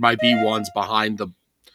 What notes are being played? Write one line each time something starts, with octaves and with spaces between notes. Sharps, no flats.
D#5
F5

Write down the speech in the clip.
my B ones behind the